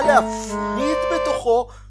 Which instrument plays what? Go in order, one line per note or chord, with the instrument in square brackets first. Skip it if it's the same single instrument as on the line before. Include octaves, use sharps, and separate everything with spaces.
[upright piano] A3 A#5
[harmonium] G#3
C5 D5